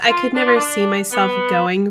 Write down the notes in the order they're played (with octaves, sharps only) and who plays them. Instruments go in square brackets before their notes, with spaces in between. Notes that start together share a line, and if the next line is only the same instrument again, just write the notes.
[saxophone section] F4
D4
F4
D4
B3